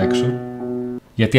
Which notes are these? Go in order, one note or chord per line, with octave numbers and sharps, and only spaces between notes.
B2
B2
B2